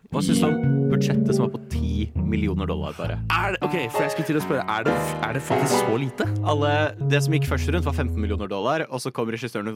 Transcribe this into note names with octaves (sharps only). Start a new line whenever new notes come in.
E3
A#3
F#5
C#3
G3
A3
G4
D#1 D#2 A#2
E2 D#3 F#3
A1
D3
G#4 C#5 D#5 A5
F#2
D#2 G#3 F4 B4 D5 F6
B1 C3 F#3 G#4 E5 F#5
B2 G3 B3 G4 G#4 B5
G#2
C#3
E2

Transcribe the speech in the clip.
Hva i- syns du om budsjettet som var på ti millioner dollar, bare? det, Ok, for jeg skulle til å spørre Er det, er det faktisk så lite? Alle, det som gikk først rundt, var 15 millioner dollar, og så kom regissøren ut